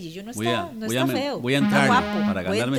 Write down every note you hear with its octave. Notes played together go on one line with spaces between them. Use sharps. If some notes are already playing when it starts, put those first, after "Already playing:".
G#3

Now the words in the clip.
Gillo no Voy está, a- no voy está a feo. voy a está entrarle guapo. para ganarme